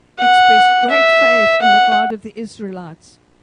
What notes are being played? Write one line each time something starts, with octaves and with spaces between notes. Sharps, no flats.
F#5
E5
F#5